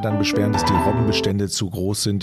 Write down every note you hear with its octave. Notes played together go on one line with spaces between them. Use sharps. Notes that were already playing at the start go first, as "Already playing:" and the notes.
Already playing: G5
D4
B3
E2 A5
B5
C3 A5
A3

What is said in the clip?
dann beschweren, dass die Robbenbestände zu groß sind.